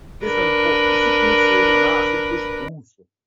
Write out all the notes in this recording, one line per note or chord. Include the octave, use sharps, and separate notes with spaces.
D4 A#4 B4